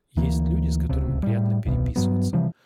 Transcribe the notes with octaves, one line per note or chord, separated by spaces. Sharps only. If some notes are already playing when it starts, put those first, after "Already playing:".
D2 E3 A#3
D1 C#2 C3
A2 G3
D#1 C2 B2
G2 F#3 B3
C3 E3 F3 G3